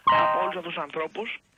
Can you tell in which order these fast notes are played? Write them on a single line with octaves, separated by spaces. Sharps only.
C6 A#5 D#5 G#5 G5